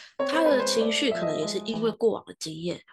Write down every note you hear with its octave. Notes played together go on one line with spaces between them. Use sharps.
C4 C#5
C5
G#3 B4
C5
A3 D5
F3 E5
D#5
G#3
E3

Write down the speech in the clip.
他的情绪可能也是因为过往的经验。